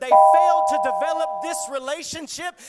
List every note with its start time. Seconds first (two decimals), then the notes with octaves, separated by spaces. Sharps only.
0.11 D#5 F5 G5 B5